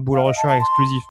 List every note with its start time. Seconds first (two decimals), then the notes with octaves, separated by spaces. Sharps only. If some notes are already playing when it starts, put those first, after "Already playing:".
0.13 F5
0.25 D#5
0.37 A5
0.49 A5
0.61 C6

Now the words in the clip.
bull rusher exclusif.